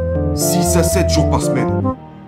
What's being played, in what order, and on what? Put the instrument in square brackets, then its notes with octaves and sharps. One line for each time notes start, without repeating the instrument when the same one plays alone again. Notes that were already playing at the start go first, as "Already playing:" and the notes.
Already playing: [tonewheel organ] E2 [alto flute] C5
[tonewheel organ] D3
[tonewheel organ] F3 [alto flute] E5
[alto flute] F5
[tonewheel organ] E2 [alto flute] E5
[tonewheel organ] E2
D3
[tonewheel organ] F3 [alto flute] D5
[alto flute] F4
[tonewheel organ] G2
[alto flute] C4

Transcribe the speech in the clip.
6 à 7 jours par semaine,